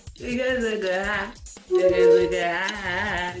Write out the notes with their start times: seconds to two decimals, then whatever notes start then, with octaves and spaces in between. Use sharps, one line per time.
1.70 F#4
1.80 C#5
1.91 A#4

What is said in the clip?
Because I got high. Because I got high.